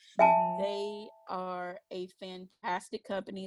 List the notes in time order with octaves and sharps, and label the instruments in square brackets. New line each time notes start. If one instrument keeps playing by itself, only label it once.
[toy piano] E5 G#5 A5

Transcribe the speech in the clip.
Mhm. They are a fantastic company.